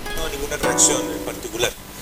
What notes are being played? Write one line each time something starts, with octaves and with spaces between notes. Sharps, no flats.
G#4 G#5
E3 F#3 B3 D4 D#4 F#4